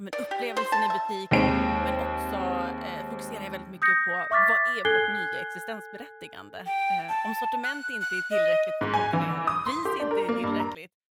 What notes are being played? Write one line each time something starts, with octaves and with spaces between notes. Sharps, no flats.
D5
G4
C5
A5
E5
D#2 G#3 C4 D7
D#6 G6 A#6 C#7
E5 C#6 D6 F6 A6 B6
A4 G#5 F#6 G#6 C7 G7
G5
A5
F#6
F#6
D#5
G#2
G#5
E3
D#6
C6
G4
D4
A#4
A#3
G2
A#5